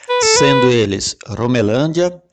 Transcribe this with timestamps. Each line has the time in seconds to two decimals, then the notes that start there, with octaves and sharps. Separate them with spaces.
0.09 B4
0.23 A4
0.37 B4